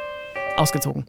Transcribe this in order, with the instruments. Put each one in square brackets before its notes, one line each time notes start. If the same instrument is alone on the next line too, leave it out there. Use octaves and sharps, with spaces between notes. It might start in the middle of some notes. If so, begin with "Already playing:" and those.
Already playing: [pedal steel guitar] C5 [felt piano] D5
[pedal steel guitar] G4 [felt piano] C#5
[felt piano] D5
C#5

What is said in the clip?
ausgezogen.